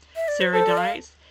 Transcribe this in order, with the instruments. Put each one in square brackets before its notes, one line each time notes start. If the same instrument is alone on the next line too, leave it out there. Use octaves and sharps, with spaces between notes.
[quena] E5
D5
C5
[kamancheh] A4 [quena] C5
[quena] D5
F5